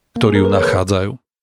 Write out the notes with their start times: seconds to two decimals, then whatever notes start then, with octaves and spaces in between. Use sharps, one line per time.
0.16 A#3
0.26 G#4
0.35 A#4
0.45 B4
0.55 C#5
0.64 B4